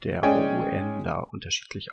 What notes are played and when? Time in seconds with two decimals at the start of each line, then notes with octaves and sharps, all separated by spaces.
0.23 G#3 C#4 D5 G5 G#5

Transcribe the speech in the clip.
der OUN da unterschiedlich